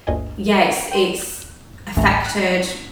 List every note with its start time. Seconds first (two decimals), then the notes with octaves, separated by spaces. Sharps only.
0.07 G1 D2 A#2 D#5 G#5
0.92 G5 C6
1.96 A1 D2 E3 A3 A#5
2.26 F#6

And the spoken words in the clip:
yeah it's it's affected